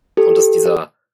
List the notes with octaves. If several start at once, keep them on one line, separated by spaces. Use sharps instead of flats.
G4 A4